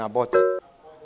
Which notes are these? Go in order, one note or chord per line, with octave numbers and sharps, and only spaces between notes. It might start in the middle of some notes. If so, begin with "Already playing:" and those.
F#4 A#4 C#5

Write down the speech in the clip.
aborted.